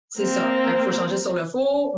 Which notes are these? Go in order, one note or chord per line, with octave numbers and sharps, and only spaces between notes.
A#3 C4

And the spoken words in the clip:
C'est ça. Fait qu'il faut changer sur le four.